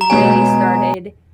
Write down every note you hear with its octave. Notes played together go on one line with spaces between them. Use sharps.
A#5
B2 G#3 B3 F#4 C#5 G#5